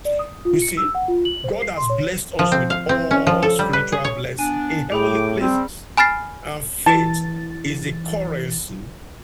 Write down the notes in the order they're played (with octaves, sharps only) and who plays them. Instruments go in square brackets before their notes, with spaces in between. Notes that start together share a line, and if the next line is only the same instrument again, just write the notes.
[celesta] D5
D#6
F4
C#7
E6
F#5
F4
F#7
C5
C7
C6
C#5
[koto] F3
C4
F5
C4
C#4
F3
A4
G3
B4
G#4
C#5
[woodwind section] B3 D4 [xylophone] G#5
[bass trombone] A2 [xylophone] G#4 B5 F7 [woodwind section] G5 D6
[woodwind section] G3 [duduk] C4
[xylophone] G#5 B5 F6 A6 C7
[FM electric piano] E3 A6 [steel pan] A5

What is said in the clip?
You see, God has blessed us with all spiritual blessings in heavenly places. And faith is a currency